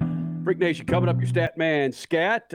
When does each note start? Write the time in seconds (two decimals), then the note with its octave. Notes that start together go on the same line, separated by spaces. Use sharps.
0.01 E3 B3 D4
0.88 B2 F#3 C4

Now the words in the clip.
Freak Nation coming up. Your stat man, Scat.